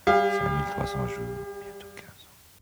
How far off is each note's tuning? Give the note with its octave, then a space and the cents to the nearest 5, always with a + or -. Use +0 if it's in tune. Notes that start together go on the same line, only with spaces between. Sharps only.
G3 +0 G4 +45 F5 +0